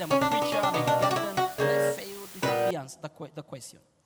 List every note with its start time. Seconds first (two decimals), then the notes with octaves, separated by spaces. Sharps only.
0.11 C#4
0.21 D4
0.31 D4
0.42 B3
0.52 C#4
0.63 D4
0.74 B2 A#3 B3
0.87 D4
1.02 D4
1.11 F#4
1.16 E4
1.37 F#4
1.58 C#3 G3 A#3
2.42 A#2 G3 B3 B4